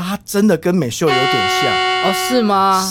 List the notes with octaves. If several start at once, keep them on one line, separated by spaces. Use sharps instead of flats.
F#4 F5